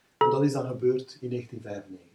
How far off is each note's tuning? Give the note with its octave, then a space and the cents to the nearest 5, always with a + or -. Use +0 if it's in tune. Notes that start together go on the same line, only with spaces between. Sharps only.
A4 -30 A#5 +40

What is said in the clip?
En dat is dan gebeurd in 1995.